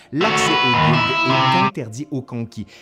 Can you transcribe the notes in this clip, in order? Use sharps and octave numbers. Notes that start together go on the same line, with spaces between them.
A3 F#4
B4
D#2
E4
C3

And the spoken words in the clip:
L'accès aux guildes est interdit aux conquis